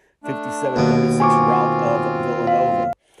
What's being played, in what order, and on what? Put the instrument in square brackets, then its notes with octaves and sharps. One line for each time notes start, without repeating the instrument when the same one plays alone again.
[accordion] A3 D4
[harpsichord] D#2 B2
[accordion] C4 F4 [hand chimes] G#5 C#6 D6
[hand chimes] F5